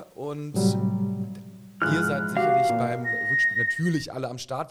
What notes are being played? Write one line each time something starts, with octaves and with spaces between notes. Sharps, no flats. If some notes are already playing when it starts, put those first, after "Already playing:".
A2 C3 F#3 G3
G#2 E3 F3 F6 F#6
F#4 G4 F5
A#2 A#3
A#6